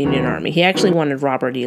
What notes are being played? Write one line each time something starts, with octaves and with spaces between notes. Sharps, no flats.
D#2 D#3 F#3 B3 F#4
D#3 F#3 B3 F#4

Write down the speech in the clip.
Union Army. He actually wanted Robert E.